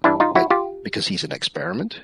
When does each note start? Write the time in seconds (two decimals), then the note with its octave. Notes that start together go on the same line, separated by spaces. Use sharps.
0.04 G2 E3 D4 E4
0.20 D#4 F4
0.35 E4 F#4
0.50 F4 G4